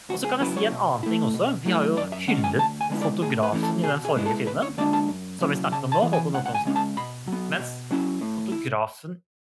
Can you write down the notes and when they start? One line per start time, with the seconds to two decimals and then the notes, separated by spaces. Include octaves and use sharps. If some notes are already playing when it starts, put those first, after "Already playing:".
0.09 C#2 F#4
0.24 G#4
0.41 C#3 F#3 B3 E4 B4
0.57 C#5
0.71 B2
1.03 A3 E4
1.34 B2
1.66 F#3 A3 E4
1.96 F#2 D5
2.12 E5
2.27 D3 G#3 C#4 F#5
2.44 G#5
2.59 D2 A5
2.81 G#5
2.90 D3 G#3 B3 E4
3.01 D5
3.21 A2 G#4
3.43 B4
3.52 E3 A3 C#4 E4
3.63 A4
3.84 B2 G#4
4.05 G#4
4.16 G#3 B3 E4
4.26 A4
4.46 D2 B4
4.62 C#5
4.78 D3 G#3 D4 D5
4.93 A5
5.08 F#2
5.40 C#3 F#3 C#4 E4
5.72 C#3 A5
5.92 A5
6.02 E3 B3
6.13 G#5
6.34 C#2 F#5
6.46 F#5
6.55 G#5
6.65 C#3 G#3 C#4
6.76 A5
6.97 B2 B5
7.27 F#3 B3
7.59 B2
7.91 F#3 C#4 E4
8.21 A2
8.52 E4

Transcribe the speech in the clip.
Og så kan jeg si en annen ting også. Vi har jo hyllet fotografen i den forrige filmen, som vi snakket om nå, Håkon Håkonsen. Mens fotografen